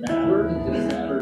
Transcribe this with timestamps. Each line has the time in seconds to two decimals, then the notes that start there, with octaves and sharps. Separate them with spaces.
0.09 D#2 E4
0.24 D#2
0.40 D#2
0.55 B3
0.69 G#3
0.85 G#3
1.00 E3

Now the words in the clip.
mattered, and it mattered